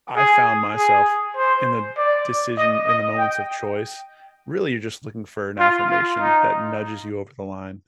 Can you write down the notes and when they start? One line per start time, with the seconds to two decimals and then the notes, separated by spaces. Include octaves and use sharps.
0.16 G#4
0.76 G#4
1.37 C5
1.98 D5
2.58 D#5
2.87 D#5
3.18 G5
5.59 F4
5.89 F4
6.20 D#4